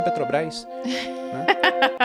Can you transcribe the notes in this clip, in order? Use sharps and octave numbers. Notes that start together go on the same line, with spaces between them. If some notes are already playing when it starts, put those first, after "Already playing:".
Already playing: A#3 F4 F5
C4 F4
C5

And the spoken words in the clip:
a Petrobras. né?